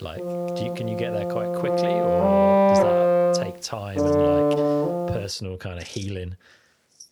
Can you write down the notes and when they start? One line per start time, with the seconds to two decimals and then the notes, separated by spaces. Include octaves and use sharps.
0.17 F3
0.75 F3
1.63 F3
2.21 G3
2.80 F3
3.96 D3
4.55 D3
4.84 F3